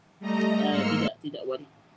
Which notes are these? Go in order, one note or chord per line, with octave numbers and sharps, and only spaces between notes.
G3 A3 D#5 A#5 A#6
G#2 A#3 C6 E6 F6 C#7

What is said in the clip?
uh, tidak tidak warid